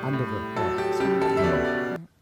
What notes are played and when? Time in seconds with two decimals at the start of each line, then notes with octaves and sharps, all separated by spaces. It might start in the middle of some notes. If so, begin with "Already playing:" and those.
Already playing: A2 G3
0.13 A2
0.56 F#3 A4
0.78 G4
1.00 C#3 G4
1.22 A4
1.37 E5
1.44 B2 D5
1.65 D5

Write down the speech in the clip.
Andere, ja. Zündel. Genau.